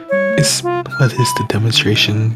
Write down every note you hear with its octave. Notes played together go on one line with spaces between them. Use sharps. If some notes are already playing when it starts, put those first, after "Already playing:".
C#5
F4
F6
B5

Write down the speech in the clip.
Is what is the demonstration?